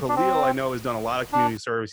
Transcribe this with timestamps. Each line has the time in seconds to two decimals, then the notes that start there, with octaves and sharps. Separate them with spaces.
0.09 D4
0.16 C4
1.33 D4